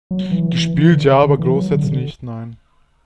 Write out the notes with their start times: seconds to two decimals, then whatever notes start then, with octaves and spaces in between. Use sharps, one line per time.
0.11 F#3
0.31 E3
0.53 E3
0.74 E3
0.91 D3
1.23 D3
1.39 E3
1.56 F#3
1.72 D3
1.84 C3
1.87 D3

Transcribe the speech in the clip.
Gespielt ja, aber groß jetzt nicht, nein.